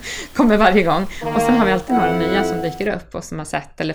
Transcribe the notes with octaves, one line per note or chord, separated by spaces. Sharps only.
D#3 A#3
F2 E4 F#5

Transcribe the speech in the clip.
kommer varje gång. Och sen har vi alltid några nya som dyker upp och som har sett eller